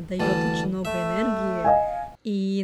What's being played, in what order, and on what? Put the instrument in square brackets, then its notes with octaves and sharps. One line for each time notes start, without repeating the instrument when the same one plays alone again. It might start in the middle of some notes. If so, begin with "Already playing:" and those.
[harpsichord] D2 E3 G3 [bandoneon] A5
[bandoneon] A3 [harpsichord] E5
[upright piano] D#5 F5 G#5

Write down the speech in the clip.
дает очень много энергии, и